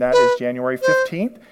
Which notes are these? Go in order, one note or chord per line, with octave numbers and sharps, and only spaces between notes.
B4
C5